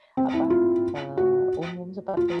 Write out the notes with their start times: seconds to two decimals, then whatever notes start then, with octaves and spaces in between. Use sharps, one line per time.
0.17 C4
0.34 E4
0.50 F4
1.17 F#4
2.17 F4